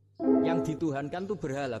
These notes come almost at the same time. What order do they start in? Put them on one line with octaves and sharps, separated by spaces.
E4 C4 G#4 A4 E5